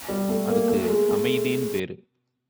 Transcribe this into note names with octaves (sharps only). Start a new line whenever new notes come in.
G3
A3
A#3
A3
G#3
A3